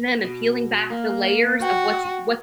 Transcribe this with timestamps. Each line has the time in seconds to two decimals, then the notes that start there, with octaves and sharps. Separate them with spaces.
0.24 B2
0.90 A#3
1.62 F#4 G5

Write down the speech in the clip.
them and peeling back the layers of what's what